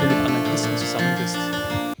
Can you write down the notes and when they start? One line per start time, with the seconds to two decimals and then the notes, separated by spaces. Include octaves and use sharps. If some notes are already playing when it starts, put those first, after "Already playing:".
Already playing: F3 D4
0.10 A3
0.28 A3
0.45 A#2
0.63 A#2
0.81 A#2
0.99 F3
1.16 F3
1.34 D4
1.53 D4
1.70 A#3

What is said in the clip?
du mit anderen Christen zusammen bist.